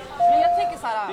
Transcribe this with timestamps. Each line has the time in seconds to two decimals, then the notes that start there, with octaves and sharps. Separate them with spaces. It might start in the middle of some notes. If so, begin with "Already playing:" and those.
0.20 F5